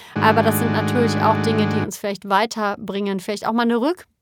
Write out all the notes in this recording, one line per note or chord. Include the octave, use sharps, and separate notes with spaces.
G#2 D#3 G#3 A3 D4 F#4